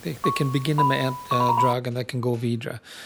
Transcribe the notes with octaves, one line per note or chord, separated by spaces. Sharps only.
C#6
B5
C#6
B5
A#5
B5